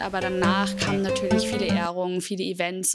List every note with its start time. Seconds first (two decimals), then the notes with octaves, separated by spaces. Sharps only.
0.21 C4
0.43 G3
0.82 E3
0.87 D3
1.09 C4
1.31 A3
1.52 B3
1.69 G3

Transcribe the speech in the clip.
Aber danach kamen natürlich viele Ehrungen, viele Events.